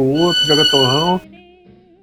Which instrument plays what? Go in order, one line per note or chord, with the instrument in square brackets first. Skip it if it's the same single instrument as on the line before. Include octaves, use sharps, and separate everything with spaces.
[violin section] F#6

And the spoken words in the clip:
outro, joga torrão.